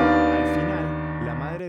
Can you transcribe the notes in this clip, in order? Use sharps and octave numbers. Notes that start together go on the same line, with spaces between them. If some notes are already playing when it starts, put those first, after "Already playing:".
Already playing: D#2 D#3 B3 D4 D5 F5